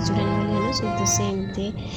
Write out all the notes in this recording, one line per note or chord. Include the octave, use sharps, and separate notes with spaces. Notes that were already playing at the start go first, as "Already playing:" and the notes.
Already playing: A2 E3
C5
C5
A2 F3 F4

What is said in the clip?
es Yurani Galeano, soy docente